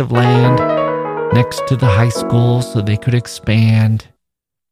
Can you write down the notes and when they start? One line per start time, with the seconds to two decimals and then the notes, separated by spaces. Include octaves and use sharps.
0.15 F#4
0.25 G#4
0.34 A#4
0.44 D#3 A#3 D#4 B4
0.59 E5
0.69 D#5
0.77 C#5
0.87 B4
1.05 G#4
1.17 A#4
1.30 B4
1.58 C#5
1.83 B4
1.87 C#5
2.15 F#3 A#3 C#4 E4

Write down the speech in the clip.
of land next to the high school so they could expand.